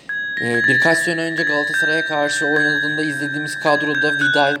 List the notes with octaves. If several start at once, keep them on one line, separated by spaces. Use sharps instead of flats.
G#6
A#6
G#6
A6
G#6
A6
G6
G#6
G#6
G6
F#6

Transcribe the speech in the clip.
e, birkaç sene önce Galatasaray'a karşı oynadığında izlediğimiz kadroda Vidal,